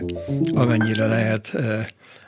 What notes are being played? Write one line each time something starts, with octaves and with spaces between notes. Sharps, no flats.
F2
D5
C#3
E3
A2
D#4
G6
C#4
F#3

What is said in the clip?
amennyire lehet